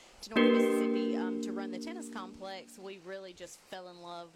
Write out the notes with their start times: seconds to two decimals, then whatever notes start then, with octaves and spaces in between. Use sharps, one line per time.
0.36 A#3 D4 G4 A#4 B4